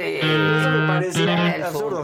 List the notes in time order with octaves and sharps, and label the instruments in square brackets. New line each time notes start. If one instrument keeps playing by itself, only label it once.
[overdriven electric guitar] D#3
E3
F3
F3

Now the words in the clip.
eso me parecía En el absurdo.